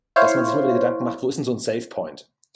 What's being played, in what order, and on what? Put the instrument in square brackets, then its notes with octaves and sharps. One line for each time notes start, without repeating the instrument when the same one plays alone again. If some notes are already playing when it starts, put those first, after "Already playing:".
[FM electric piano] E4 C5 C#5 F5